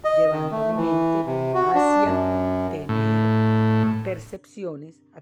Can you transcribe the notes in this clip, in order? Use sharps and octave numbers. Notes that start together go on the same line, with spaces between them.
D#5
D#3
A3
E3
C3
F#4
D4
F#2
A2